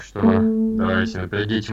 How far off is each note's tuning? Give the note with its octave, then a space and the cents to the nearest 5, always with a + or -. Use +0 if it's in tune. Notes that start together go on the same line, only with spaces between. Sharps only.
A3 +10